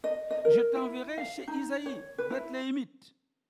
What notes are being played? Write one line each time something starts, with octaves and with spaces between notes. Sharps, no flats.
D#5
D#5
A#4
E4
F5
D#4
C#5
B4
E4